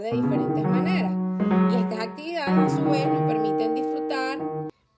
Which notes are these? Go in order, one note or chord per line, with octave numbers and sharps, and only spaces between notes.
B2
C#3
D#3
D#3
F#3
F#3
G#3
F#3
F#3
D#3
C#3
D#3
D#3
D#3